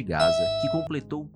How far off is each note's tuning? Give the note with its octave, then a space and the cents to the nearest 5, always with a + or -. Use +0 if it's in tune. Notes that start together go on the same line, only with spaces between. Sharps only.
E5 -10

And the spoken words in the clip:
Gaza, que completou